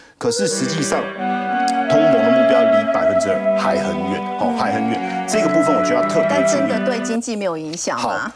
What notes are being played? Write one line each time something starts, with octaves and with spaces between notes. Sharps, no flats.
A#4
B4
E3 G3 C#5
G3 B3 F#5
A#3 C#4
E5
G3 B3
G5
F#5
A#3 C#4
F#3 A#3
D3 F#3 E5
D3 F#3
E3 G3
G3 B3 D5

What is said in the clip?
可是实际上。通膨的目标离百分之二还很远，好，还很远。这个部分我就要特别注意。但真的对经济没有影响好？